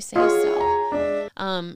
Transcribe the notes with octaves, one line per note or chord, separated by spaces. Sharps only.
F4 F#4 G#4 C#5 D#5
G#5 A#5
G#3 D4 E5